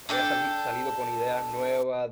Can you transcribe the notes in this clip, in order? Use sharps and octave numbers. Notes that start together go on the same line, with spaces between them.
D4 A4 G5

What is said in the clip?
haya salido con ideas nuevas